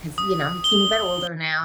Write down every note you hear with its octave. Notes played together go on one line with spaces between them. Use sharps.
D#6
G7